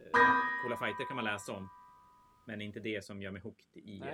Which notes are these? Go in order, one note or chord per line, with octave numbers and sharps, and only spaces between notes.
B5 D6 D#6 G6 G#6 A#6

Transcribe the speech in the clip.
Eh, Coola fighter kan man läsa om. Men inte det som gör mig hooked i Nej.